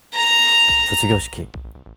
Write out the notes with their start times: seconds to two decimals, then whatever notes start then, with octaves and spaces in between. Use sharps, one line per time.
0.15 A#5